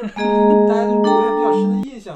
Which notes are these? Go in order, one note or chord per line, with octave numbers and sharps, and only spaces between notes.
G#3 A#3 G#4 D#5 A#5
D4 A4 G5 A#5
G3